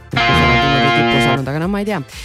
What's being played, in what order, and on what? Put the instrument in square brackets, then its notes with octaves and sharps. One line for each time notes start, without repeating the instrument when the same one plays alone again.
[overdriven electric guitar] A#3 F4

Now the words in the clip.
et kui mm. sa oled niimoodi tipus olnud, aga no ma ei tea.